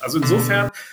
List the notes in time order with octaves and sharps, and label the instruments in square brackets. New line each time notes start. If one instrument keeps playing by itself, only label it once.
[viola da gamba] B2 [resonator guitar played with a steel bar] D3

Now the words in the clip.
Also insofern